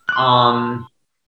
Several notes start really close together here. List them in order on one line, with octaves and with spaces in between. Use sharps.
F#6 D6 C6 A5 E6